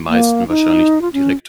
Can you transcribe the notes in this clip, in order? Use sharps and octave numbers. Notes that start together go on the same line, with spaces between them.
A#3
D#4
F4
C#4